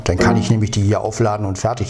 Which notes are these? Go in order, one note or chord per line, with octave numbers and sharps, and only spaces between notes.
A#2 F#3 A#3 D#5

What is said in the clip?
Dann kann ich nämlich die hier aufladen und fertig.